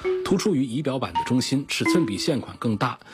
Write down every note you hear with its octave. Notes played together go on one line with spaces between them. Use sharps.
F#4
A#5
E4